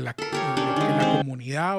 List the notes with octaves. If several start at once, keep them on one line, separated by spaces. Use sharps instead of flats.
A4 A#4
G4 A#4 C#5
C#4 D4 G4 A#4
D#3 G#3
C4 C5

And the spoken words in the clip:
la, lo que la comunidad